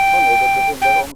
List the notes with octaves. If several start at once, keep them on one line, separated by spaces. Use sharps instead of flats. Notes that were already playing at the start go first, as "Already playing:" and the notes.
Already playing: G5
G5